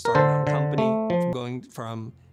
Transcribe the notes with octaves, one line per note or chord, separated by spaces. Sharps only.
A#4
D3 A4 C5
D3
A3
F3